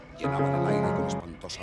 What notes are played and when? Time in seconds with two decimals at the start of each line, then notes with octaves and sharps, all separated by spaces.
0.24 C#3
0.39 C#3
0.54 F3
0.68 G#3
0.83 F#2
0.98 C#3